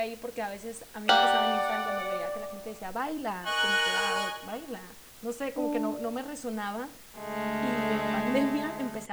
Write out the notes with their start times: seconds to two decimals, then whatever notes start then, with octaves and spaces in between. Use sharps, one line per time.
1.09 A#3 G4 D5 F#5
3.46 A#4 D#5 G#5 C#6 F#6
5.56 D4
7.16 D2 G#3 A3